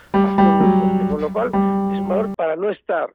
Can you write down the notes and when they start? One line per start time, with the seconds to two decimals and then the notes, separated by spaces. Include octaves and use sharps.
0.14 G3
0.38 G3
0.60 F#3
1.53 G3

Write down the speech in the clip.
ha sido muy fuerte, con lo cual es un valor para no estar.